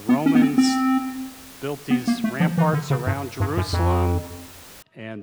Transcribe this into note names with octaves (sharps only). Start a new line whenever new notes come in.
B3
C#4
B3
C4
C4
B3
A#3
A3
F3
E3
D3
C#3
G2
G2
F#2
F2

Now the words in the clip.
Romans built these ramparts around Jerusalem, and